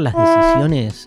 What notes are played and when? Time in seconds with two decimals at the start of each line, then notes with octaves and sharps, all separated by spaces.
0.16 E4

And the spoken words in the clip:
las decisiones